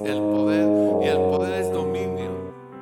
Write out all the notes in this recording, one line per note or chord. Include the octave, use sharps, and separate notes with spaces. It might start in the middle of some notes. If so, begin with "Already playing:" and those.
Already playing: G#2
F#2
F#2